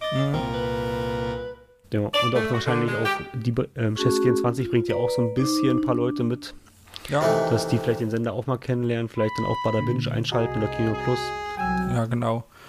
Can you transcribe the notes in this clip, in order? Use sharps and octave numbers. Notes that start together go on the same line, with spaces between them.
D#5 D6 A6
C2 A#2 C4 A#4
B4
D5
A3
F#4
D3
G#3
G4
A3 C#4 F#4 G#4 C#6
F4
B4 D5 A#5
D#4 C5 D6
D4
C3 D#3 E3 A3
B5
A#2 D3
C2 F#4 G#4 D#5 A#5
G#4
C2 F#3 G5 G#5 E6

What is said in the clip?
Mhm. Ja, und auch wahrscheinlich auch die ähm, Chess24 bringt ja auch so ein bisschen ein paar Leute mit, Ja. dass die vielleicht den Sender auch mal kennenlernen, vielleicht dann auch Bada Binge einschalten oder Kino Plus. Ja, genau.